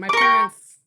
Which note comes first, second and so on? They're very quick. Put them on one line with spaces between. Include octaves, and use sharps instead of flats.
D6 A#4 C#6 G5